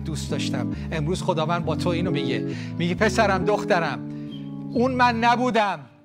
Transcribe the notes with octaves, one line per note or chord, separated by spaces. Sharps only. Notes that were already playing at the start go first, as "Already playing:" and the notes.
Already playing: D2 C#3 G#3
A2 E3 G#3 B3 D4
D2 D3 G#3
C#3 E3 A3
F#2 C#3 E3 B3 D4
C#3 F#3 C#4 E4 G#4
A2 E3 B3
E2 C#3 G#3 B3 F#4
E3 G#3 D4 G#4
D3 A3 D4
D3 G#3 C#4
F#2 C#3 E3
C#3 G#3 B3